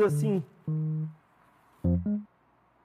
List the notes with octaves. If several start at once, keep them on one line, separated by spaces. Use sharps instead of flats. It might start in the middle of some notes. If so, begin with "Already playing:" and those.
D3
D#3
F2 F3
G#3